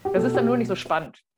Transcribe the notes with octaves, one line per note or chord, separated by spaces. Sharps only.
G4
B2 A4
G4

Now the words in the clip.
Das ist dann nur nicht so spannend.